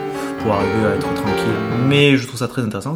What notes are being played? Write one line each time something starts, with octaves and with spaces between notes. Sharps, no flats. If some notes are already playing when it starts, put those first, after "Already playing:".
Already playing: D3 G4
C#4
F2
A4
A3 G4 A#4
D3
C#4
F3 G4 A#4
A2
A2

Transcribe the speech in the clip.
pour arriver à être tranquille. Mais je trouve ça très intéressant.